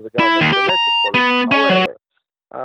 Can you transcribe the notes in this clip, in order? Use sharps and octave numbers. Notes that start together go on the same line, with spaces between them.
E4
D#2
G4
A#5
B3
C#4
F#3